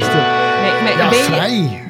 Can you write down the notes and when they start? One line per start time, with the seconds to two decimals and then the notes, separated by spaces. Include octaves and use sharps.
0.01 B2 A3 D4 F#4 G4 B4 F#6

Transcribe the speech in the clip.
stellen. Nee, maar Ja, ben je vrij.